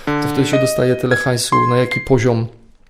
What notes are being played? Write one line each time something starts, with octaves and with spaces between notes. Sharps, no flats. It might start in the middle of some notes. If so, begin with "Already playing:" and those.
D3
D#5
G#6
C6
C7